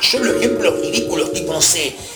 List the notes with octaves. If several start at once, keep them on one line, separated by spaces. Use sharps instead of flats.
D#4 F4 F#4 A4 A#4 C#5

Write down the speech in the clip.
Yo veo ejemplos ridículos tipo, no sé,